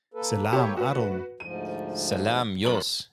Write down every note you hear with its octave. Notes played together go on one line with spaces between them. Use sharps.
A#3 A4 B4
G4 C#5
D2 F#4 B4
D2 G#2 F3 D#7
F#2 F#7